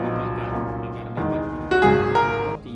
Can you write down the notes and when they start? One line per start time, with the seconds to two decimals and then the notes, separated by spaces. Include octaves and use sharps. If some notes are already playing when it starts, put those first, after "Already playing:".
Already playing: A#1 A#2 F#3 B3 D#4
0.52 B1 A#2 A#3 C#4
1.17 E2 D#3 G#3
1.71 F#4
1.82 G#1 F#2 C#3 G#4
2.15 A#4